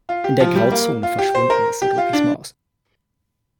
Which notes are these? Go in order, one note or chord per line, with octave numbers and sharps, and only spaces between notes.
F4
G4
F3
G3
A#3
F4
G4
C5
A#4
G4
F4
D4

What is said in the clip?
in der Grauzone verschwunden ist, so drücke ich es mal aus.